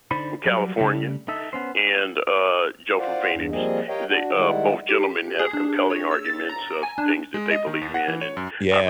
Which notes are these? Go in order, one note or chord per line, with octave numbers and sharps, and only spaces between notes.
D3 D#4 C5 D5 B5
F#3 G3
C#3 G3 A3
D#4 A4 E5
B3 C#4 C5
F4 C5 D5 F5 F#5
E2 G2
F3 G3 A#3 C4 G#4 D#5
G4 A#4 C#5 D#5 F5 G5
D4 F#4
D#3 G3 G#3 E4 F#5
G4
G#4
D4
C#5
E6
A6
A#5
G#5
D4
G#3
D#5
D#3
D#2
F#5
E3
C#5
F#2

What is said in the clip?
in California and uh, Joe from Phoenix. They uh, both gentlemen have compelling arguments of things that they believe in, and I